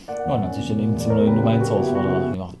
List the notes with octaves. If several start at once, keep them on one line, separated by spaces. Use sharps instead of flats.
A#3 D5 F#5
E2
C#4
B2
A#3
E2
D5
B3 A#4 C#5
C#3 G4 B4
C#3 G4 B4
F#3 F#4 A#4
B3 E4 G4
C#3 F#4
B3 E4